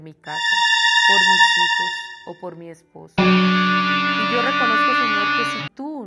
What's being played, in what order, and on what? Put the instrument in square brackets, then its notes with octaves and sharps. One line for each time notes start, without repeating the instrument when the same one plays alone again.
[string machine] A#5 A6
[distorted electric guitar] C#3 [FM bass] F#3 [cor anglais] D4